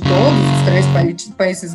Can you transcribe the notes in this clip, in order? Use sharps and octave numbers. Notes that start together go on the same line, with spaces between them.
F#2 C#3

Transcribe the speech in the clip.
todos, os três países